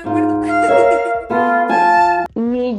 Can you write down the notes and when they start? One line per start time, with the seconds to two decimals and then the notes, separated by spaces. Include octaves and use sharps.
0.04 G#2 F4
0.48 F5
0.68 A#4 C#5 E5
1.30 B3 F4 A4
1.69 F3 F4 G#5 A5